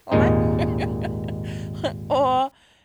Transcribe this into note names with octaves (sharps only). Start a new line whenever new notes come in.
G#1 D#2 A#2 G#3 D#4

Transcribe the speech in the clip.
Og meg. og